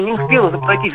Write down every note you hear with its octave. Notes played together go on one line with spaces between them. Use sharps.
C#3
D#3
D3
C#3
C3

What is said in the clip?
не успела заплатить